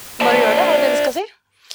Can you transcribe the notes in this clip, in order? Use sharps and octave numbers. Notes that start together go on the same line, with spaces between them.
C5 D5 A5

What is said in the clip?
bare gjør det, er det det vi skal si?